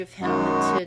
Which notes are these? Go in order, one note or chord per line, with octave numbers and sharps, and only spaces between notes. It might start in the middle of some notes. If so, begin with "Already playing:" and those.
F#2 D#3 G#3 D#4 F#4